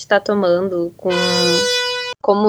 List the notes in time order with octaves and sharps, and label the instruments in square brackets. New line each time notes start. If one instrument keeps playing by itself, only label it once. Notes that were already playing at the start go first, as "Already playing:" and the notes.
[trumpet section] B4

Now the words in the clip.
está tomando, com como